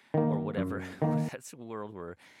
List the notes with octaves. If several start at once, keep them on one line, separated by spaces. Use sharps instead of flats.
D#3 A#3
F#2
D#3 A#3